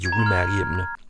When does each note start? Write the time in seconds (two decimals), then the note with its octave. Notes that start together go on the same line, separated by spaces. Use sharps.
0.05 G#6
0.12 A#5
0.19 C6
0.26 F6